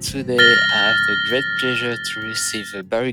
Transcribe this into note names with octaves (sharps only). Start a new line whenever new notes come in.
F6 A6 A#6 G7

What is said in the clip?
today I have the great pleasure to receive uh, Barry